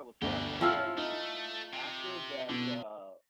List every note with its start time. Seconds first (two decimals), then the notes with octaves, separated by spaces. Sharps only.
0.22 G1 D2 B2 G4
0.61 F3 E4 F4 G5 E6 F6
0.97 A3 D#4
1.73 C3
2.49 B2 D3